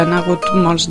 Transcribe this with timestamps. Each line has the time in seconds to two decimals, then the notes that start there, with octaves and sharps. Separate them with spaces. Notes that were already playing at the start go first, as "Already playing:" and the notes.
Already playing: D#4
0.17 A#4
0.42 D#5